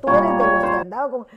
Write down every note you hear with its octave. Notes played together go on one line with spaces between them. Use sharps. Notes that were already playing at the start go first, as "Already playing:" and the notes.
A#2 G3 A#3 C#5
C#5
C5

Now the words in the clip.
Tú eres de los que andaba con...